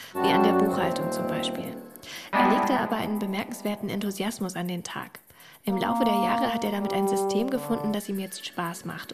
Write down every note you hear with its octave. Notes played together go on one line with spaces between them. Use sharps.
F#2 G3 F#4 A5
D#1 C4
G3 G#3 B3 D4 E4
A#3
G3
D3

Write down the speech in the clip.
wie an der Buchhaltung zum Beispiel. Er legte aber einen bemerkenswerten Enthusiasmus an den Tag. Im Laufe der Jahre hat er damit ein System gefunden, das ihm jetzt Spaß macht